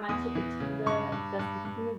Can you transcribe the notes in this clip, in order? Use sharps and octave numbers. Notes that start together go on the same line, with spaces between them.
E2 D#6
E3
C#3
G2 C#6
G2
G2
G2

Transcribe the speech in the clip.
manche Betriebe das Gefühl,